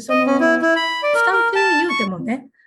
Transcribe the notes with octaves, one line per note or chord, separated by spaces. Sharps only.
D#5
C#4
E4
E4
B5
D5
A#4
A#4
A5
C#6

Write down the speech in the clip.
その、下請け言うてもね、